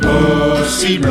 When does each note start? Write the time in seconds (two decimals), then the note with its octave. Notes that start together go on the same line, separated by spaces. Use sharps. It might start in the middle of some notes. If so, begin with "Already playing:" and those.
Already playing: A3 F#6
0.14 E3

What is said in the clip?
possible